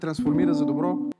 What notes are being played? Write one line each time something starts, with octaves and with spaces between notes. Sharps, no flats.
B3
D4
C4
D4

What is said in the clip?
трансформира за добро,